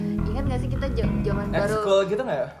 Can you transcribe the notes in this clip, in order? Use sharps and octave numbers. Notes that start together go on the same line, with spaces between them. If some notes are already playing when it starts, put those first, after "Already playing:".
Already playing: E3 G#3
E1
B2
B1
F#1 E3 G#3
F#1